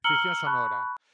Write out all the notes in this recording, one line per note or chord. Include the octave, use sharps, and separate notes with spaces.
A#5 E6 F6 C#7 F#7 G7
A5 B5 C#6 F#6